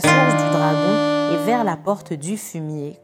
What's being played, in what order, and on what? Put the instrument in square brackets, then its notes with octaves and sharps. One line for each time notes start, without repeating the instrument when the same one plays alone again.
[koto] D#3 F4 [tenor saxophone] D4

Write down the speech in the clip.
source du dragon et vers la porte du fumier,